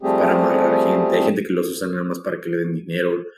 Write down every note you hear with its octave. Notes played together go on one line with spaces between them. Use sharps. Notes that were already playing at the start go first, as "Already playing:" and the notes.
F3 G3 A3 C4 G4 G#4